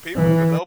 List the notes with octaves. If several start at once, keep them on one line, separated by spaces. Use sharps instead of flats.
E3